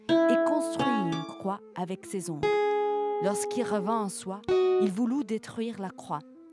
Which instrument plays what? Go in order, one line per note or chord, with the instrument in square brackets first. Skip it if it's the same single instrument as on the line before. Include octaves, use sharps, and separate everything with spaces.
[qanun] E4
C#4
D6
[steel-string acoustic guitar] G#4
F#4 D#5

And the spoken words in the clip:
et construit une croix avec ses ongles. Lorsqu'il revint en soi, il voulut détruire la croix,